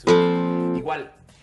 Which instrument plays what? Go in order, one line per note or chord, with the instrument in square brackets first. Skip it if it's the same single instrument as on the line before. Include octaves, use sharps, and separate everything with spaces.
[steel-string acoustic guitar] A#2 F3 C4 [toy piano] F4 A4 C5